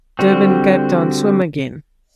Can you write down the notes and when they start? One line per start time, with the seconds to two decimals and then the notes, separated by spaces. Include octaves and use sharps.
0.19 D3 G3 C4 F#4